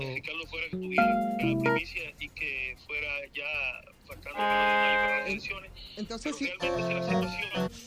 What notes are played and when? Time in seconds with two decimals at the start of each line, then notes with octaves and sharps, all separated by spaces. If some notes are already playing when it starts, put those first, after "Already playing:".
0.73 F#3
0.98 G#3 A#3 F5
1.42 C3 G#3 E4
1.66 A#4
4.36 G#3 C5
6.60 C4 C#4 F4 D5 A5
6.74 C3 F3 A3
7.08 D2 G2 F#3 A#3 A#5
7.22 F5 A5
7.42 G#5
7.54 C#3 E3 F#3 D4